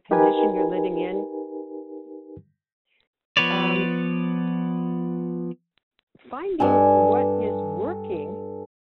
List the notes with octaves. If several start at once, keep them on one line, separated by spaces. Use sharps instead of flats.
D#4 G4 A#4 B4 G#5
F3 B3 B4 C#5 D5
G2 A4 G#5